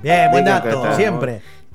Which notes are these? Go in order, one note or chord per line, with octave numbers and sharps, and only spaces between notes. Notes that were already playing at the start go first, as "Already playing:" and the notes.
F5